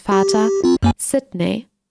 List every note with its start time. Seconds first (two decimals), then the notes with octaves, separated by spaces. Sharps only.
0.12 G4
0.64 C4 F4
0.83 F#2 A#3 G#5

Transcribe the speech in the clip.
Vater, Sidney,